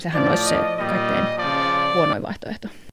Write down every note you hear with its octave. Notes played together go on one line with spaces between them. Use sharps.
A2 F3 D5
D#5
A#2 G3 D#5
C#3 F3 D5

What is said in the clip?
Sehän olisi se kaikkein huonoin vaihtoehto.